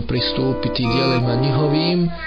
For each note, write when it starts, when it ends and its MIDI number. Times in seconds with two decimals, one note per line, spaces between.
0.16 0.74 62
0.16 0.74 64
0.16 0.74 71
0.83 1.17 52
0.83 1.17 65
0.83 1.17 70
0.83 1.17 86
0.83 1.17 87
1.22 1.90 61
1.22 1.90 63
1.22 1.90 64
1.22 1.90 67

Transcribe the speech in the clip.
pristupiti dijelima njihovim